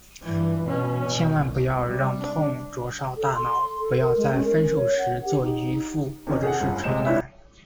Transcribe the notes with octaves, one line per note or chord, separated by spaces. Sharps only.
G2 E3
B2 C#4
B2
C2
C3 G3
D4
A4
C6
A4
A#4
G#3
C#4
A#4
C#5
F#5
G4
D#4
C3 D#3 C#4 D#4
G#4 A4 F#5
G1
C3 G#3 E7
D4 E4 F4 B4 C#5 E5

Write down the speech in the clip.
千万不要让痛灼烧大脑。不要在分手时做渔夫或者是蠢男，